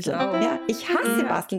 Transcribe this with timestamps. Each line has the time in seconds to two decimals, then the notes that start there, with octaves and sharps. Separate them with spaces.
0.19 C4
0.33 E4
0.89 F4
1.04 A#3